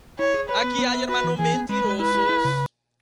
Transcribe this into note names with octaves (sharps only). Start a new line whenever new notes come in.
E4 C#5
G#4
B4 C#5
B3
B3
E5
F#4 B4
E3
E3 G#4
B3
G#3 B4
G#3
E4 B4
E4
E4
C#3